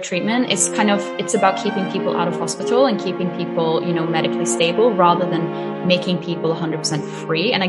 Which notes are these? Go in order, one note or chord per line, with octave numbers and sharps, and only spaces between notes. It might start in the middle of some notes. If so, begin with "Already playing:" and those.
F3 C4 C5
A#4
C5
D#3 A#3 C#4 F5
G5
G#4
G4
F3 A#3 C#4 G#4
F4
F3 A#3 C#4
F4
F4
D#3 G#3 C#4
D#3 G#3 C#4 F4
G4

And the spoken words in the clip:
treatment is kind of it's about keeping people out of hospital and keeping people you know medically stable rather than making people 100% free. And i